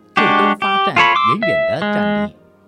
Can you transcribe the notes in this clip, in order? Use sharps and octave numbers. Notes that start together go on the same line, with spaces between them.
G#3 D4 F#4 G4
G4
F4 A4 C#5 B5
C6 D6 E6
E5
G#3